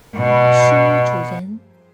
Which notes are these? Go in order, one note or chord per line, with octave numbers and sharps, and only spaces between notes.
B2